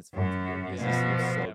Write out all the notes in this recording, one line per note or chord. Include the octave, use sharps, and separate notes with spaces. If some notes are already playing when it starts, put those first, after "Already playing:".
F#2
B2 F3